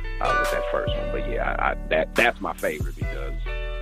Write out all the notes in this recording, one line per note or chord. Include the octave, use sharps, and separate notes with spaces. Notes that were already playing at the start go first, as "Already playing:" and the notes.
B4 C#5 D5 F#5